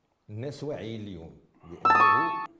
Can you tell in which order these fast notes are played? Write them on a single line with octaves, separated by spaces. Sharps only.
E6 A5 D#6 C#6